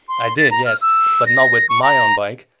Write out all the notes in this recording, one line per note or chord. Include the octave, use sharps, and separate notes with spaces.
C6
A6
A#5
F6
E6
A#6
C#6
A#5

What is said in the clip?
I did, yes, but not with my own bike.